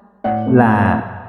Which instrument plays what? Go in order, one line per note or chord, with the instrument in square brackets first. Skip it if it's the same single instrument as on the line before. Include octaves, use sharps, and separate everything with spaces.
[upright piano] A2 D5 F#5
A3 C4
A2